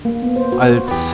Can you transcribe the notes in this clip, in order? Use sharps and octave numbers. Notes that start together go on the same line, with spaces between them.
A#3
B3
C5
F#4
C5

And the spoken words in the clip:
als